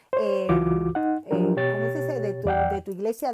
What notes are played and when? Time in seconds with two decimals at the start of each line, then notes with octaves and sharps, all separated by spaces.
0.13 C5 C#5
0.49 C#2 E3 F4 F#4 D6
0.95 D#4 F#5
1.31 F3 F#3 D4 G4 A#4
1.56 B2 G4 C#5 A6
2.45 E2 D5 F#5 G5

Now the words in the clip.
eh, eh, ¿cómo se dice? De tu, de tu iglesia,